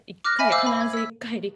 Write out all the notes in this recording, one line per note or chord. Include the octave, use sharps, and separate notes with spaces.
D6 F6 F#6 A#6
D#5 E5 G#5 B5
C5 F5 D6 E6
B5
G#6
E6 B6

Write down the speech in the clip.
一回、必ず一回